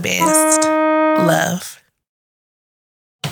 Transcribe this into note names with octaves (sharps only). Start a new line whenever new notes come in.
E4
D#4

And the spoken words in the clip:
best. Love.